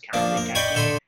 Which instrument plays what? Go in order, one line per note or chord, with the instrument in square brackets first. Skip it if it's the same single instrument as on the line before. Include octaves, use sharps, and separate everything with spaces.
[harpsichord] F3 A#3 D4
A#4
D5 D#5 G5 B5 C#6 D#6
D3 A4 B5 C6 D#6